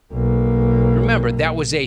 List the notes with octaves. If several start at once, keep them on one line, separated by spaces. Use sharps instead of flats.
B1 A#3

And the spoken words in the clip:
Remember, that was a